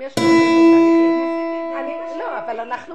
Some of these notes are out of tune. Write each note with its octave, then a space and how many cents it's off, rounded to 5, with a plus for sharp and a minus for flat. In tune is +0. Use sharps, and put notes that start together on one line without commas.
E4 +15